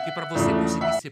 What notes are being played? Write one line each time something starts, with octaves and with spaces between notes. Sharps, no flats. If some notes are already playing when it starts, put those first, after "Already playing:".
Already playing: E5 F#5
E2 C#3 F3 A3 D4
E5 F#5